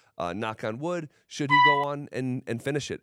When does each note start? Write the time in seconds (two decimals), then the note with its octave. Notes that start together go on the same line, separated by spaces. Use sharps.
1.50 B5